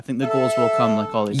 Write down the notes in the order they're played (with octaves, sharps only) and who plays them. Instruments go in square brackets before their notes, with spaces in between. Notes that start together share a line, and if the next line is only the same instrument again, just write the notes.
[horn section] A4 [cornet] E5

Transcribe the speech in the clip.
think the goals will come, like all these.